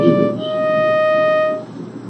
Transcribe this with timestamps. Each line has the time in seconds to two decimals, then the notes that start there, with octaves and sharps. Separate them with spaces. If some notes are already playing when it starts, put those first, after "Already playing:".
Already playing: D5
0.38 D#5